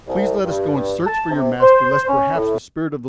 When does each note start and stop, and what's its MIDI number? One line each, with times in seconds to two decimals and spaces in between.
0.07 0.35 36
0.45 0.95 43
1.06 1.28 81
1.31 1.49 48
1.60 2.05 72
2.09 2.35 61
2.36 2.55 45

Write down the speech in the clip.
Please let us go and search for your master, lest perhaps the Spirit of the